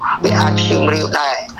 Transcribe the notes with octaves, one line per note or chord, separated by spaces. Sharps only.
G#2 F3